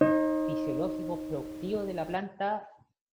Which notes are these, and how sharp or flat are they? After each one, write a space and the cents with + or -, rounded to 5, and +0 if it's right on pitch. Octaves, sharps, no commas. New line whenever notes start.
D#4 +0 C5 +45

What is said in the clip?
fisiológicos, productivos de la planta,